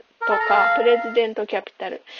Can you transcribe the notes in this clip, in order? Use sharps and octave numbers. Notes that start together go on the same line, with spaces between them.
A#4
A4
A#5
F5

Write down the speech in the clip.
とか、プレジデントキャピタル、